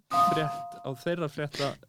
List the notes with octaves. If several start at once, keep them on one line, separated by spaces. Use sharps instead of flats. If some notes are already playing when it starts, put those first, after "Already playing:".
F5 A#5 C6 D#6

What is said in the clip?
frétt á þeirra frétta